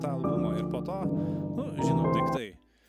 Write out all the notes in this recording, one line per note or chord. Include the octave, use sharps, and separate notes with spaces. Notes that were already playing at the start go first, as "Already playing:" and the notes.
Already playing: C3 E3
D2 D3 F3 D5 D6
G1 G2 E3
D2 C3 E3 A#4 A#5
C5 C6
G5